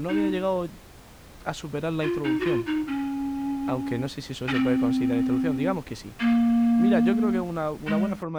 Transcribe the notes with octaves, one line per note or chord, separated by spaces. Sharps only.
D#4
F4
D#4
F#4
F4
D#4
C#4
C#4
C4
A#3
G#3